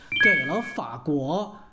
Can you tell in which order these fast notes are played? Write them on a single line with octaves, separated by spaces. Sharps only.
D7 G7 G#6 C#7